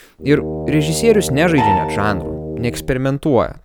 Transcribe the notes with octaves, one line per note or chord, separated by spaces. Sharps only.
D#2
A#4 F#5 A5